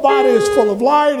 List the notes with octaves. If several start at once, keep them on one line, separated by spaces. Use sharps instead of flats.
G#4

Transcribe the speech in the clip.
body is full of light.